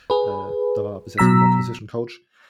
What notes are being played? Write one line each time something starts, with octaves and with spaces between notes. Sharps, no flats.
G#4 B4
B2 F#3 A#5 E6 B6